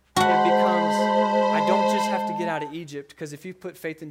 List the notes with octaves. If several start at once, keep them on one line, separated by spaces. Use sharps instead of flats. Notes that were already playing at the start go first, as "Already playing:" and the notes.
G#3 F#4 C5 F#5 A5 B5